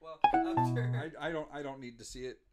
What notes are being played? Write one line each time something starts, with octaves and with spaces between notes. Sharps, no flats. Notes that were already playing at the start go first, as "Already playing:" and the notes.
G#5
E4 F#5
B2 A5